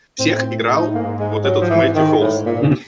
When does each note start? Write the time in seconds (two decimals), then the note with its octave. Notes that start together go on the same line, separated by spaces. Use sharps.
0.19 A2 C4
0.38 C4
0.76 D#4
0.94 G#2 A#3
1.20 G#3
1.44 F#3
1.61 F3
1.70 E3
1.95 D#3
2.21 A2
2.46 A#2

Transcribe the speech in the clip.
Всех играл вот этот Мэтью Холс,